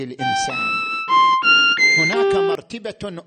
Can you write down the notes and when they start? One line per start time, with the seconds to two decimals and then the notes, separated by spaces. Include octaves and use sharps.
0.21 G5
0.52 E6
1.09 C6
1.44 F6
1.79 C7
2.15 G4